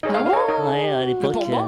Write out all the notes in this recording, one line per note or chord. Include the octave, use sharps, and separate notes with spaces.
D#4 G#4 C#5 D#5
F5
F5
C#5
D#5
D#4 A#4 C#5 D#5